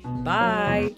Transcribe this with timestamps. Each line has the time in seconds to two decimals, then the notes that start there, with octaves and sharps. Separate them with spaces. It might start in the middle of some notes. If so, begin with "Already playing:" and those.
0.04 B2
0.41 F#3
0.67 E2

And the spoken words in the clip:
Bye.